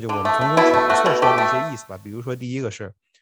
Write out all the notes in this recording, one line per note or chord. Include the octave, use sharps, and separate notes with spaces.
D3
A3
A3
B2 E4
A3
A3 F#4
B2
A3 G4
A3